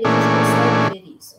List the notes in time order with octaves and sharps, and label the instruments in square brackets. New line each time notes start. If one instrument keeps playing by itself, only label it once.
[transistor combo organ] A#2 E3 A3 C#4 D4 G#4